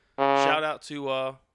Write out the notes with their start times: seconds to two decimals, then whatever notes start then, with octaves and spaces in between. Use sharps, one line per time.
0.18 C#3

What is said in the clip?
Shout out to uh,